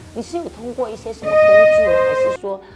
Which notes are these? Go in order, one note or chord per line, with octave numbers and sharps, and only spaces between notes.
D#5
C5